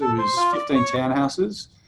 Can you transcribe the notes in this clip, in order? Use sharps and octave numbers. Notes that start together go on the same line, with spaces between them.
A4
C5
F4
D5
C#5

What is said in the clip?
It was 15 townhouses.